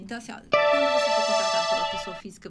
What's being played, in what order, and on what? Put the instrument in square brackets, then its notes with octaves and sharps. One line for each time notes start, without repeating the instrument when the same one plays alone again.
[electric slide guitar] D5 [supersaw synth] E5 A5